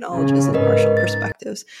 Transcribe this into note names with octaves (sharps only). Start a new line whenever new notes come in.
C#3
G#2 A#4 B4 D#5
A6